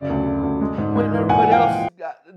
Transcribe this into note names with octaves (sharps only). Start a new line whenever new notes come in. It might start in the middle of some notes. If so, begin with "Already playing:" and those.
Already playing: F#2 C#3 D5
D2
C#3
D2
G#3
G#2
G#3
E3
A#2 F#5 G#5
F3 F5 G5
A#2